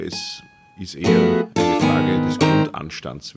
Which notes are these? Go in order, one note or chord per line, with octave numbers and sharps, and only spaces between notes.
G#5
F3 A3 B3 F#4 G#4
D4 F4 A4
G#2 D#3 B3 G#5
D#3 C4 C5 D5 G5 A#5